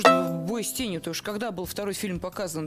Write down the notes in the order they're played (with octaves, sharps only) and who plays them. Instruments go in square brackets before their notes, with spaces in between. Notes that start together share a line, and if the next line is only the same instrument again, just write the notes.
[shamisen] C4 E5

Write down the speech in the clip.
ж, бой с тенью, то уж когда был второй фильм показан?